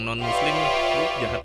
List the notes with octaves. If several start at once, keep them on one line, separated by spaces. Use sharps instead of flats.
F4 G4 B4 C#5 D5 E5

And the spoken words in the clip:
non muslim lah gue jahat